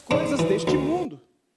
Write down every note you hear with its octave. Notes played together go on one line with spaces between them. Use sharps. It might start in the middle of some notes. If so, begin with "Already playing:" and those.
G#2 D4
E3
D2